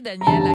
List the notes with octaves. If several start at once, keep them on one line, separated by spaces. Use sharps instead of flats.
A#5
F#2 D3 G3 A5